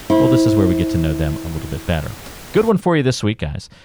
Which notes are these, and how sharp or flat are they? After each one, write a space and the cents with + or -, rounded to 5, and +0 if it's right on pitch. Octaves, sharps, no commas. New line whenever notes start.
E4 -25 C5 +10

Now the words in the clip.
Well, this is where we get to know them a little bit better. Good one for you this week, guys.